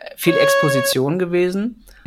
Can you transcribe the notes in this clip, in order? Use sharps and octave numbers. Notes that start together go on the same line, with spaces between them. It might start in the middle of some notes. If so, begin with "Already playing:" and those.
C#5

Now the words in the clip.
viel Exposition gewesen.